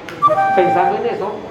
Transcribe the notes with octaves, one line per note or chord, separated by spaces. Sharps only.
D6
D#5
G5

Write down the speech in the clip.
Pensando en eso,